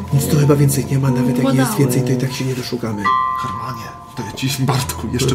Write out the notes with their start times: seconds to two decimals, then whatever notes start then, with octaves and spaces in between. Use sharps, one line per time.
0.22 F#2
0.54 C#2
1.08 B3
1.82 B2
3.05 C6 D6 B6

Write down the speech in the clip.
by... Nic tu chyba więcej nie ma, nawet jak jest więcej, to i tak się nie doszukamy. Hermanie, to ja ci, Bartku, jeszcze